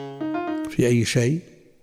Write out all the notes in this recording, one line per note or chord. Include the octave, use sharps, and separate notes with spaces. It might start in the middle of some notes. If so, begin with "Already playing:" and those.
Already playing: C#3
D#4
F4
D#4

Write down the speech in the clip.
في أي شيء؟